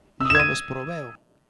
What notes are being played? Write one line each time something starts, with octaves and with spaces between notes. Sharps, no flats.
D#6 E6 G#6 D#7 E7